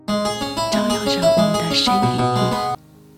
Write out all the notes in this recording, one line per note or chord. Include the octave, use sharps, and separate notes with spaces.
G#3
G#4
C#4
E4
G#3
G#4
C#4
E4
G#3
G#4
C#4
B3
B2
B2
G#3
B3